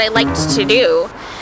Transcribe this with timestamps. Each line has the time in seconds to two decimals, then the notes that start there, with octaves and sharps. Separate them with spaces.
0.15 C#3
0.27 E2
0.38 D#3
0.49 C#3